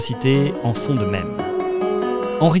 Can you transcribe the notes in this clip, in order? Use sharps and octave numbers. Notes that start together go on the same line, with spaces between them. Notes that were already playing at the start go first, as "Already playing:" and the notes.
Already playing: A#4
B3
F#3
D#4
G#3
G#3
G#3
F#4
F#4
G#3
B3
G#3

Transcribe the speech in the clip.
cités en font de même. Henri